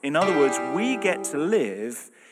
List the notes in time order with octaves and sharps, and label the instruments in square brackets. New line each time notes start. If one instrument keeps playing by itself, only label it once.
[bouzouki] G3 [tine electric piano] E4 G#4 B6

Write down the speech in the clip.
In other words, we get to live